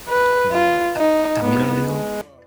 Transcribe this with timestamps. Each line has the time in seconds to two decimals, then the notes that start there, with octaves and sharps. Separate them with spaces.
0.08 B4
0.52 F4
0.97 D#4
1.42 B3
1.86 G#3